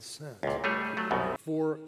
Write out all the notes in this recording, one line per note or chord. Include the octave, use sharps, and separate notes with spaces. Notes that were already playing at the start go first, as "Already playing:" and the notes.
C#2 A#2
G3 A3 G#4 C#5
F#3 A3
C2 F#2 B2